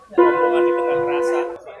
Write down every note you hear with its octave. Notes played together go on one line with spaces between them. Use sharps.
F4 B4